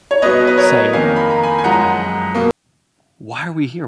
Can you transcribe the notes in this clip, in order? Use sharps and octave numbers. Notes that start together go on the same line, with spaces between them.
C#5
B2 F#3 B3 B4 D#5
B4
A#4 C#5
F2 D#3 A#3 F5 G#5
B5
A#5
G#5 B5
G#5
F#2 F3 G#3 F#5 A#5
B2 A#3